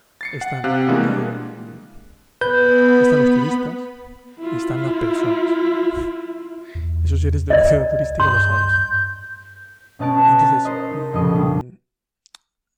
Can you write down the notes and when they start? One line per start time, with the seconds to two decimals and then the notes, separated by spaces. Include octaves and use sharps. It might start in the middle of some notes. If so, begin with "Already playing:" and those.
0.21 A6 C7 C#7
0.41 F#5
0.64 C3 F5 F#6
0.88 B2 E3 G3 G#3 A#3 D4
2.41 B3 B4 B5 G6
4.39 E4 F4
6.75 E2
7.50 C#2 D5 D#5
8.20 G2 C6 G6
9.99 B2 C#4 D#5 A5 F#6 D7
10.38 A#5 A6 B6
10.65 A#4 C5 D#5
10.91 D#4
11.13 A#1 F2 C#3 D#5 D#6
11.34 G3 D4